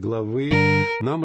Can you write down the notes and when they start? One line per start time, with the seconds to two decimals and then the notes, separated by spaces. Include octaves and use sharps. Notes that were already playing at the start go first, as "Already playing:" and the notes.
0.51 G2 D3 A#4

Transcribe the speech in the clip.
главы, нам